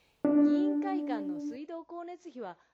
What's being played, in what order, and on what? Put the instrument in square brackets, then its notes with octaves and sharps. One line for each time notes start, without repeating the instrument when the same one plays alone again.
[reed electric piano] D4